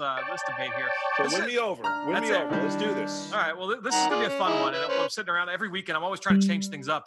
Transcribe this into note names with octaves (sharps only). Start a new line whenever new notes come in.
C#5 D5 G5 A5
D4 A#5 F6
D#3 E3 G3
D#3 F#5 A#5
F4 G#4 D5
C#4
D#4 E4 G#4
B4 E5
C#4 B4 C5
G3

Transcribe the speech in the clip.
uh, this debate here. So this win me over. Win me it. over. Let's do this. All right. Well, this is gonna be a fun one, and I'm sitting around every week, and I'm always trying to change things up.